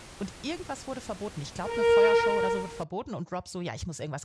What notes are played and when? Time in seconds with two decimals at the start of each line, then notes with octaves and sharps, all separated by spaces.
1.69 A#4